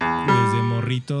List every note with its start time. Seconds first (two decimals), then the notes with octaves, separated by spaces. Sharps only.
0.01 E2
0.28 G3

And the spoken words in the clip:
desde morrito,